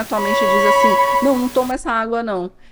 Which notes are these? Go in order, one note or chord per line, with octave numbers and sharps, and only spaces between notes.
C#5 B5